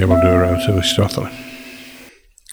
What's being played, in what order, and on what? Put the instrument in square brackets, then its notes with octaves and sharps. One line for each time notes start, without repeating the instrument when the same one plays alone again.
[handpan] B3 C4 E5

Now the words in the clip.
able to do it relatively stealthily. Of